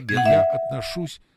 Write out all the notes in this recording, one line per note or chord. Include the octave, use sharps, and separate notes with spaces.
G#6
F#5
E5